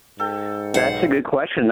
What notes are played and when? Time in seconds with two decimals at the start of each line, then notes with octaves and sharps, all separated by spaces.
0.20 G#2 A4 G5
0.74 B1 C5 F#5